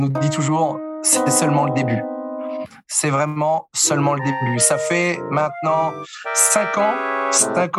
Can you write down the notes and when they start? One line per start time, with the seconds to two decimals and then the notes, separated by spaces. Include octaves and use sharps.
0.15 D#4 F#5 C6
1.12 B3 C4 D#4
3.85 G2 A#2 D#4 E4
4.19 C5 G5 A5 A#5
4.56 A#4 D#5
5.12 F2 C3 F#3 D4 F4 A#4
5.48 F5
5.67 G2 D3 D#4 E5 D6
6.25 A#4 D5 E5 G5
6.78 C#4 G4 G#4 B4 C#5 E5
7.39 A2 C3 G#3 A3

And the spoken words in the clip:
nous dit toujours c'est seulement le début. C'est vraiment seulement le début. Ça fait maintenant cinq ans, cinq